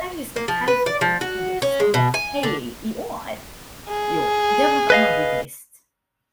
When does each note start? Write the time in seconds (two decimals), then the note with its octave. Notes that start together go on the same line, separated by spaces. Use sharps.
0.36 A#3
0.48 F3
0.68 B4
0.86 D5
1.01 F3
1.21 F#4
1.62 C#4
1.80 G#3
1.94 B2
2.14 G#5
2.43 D3
3.88 G#4
4.90 B4 D#5 F5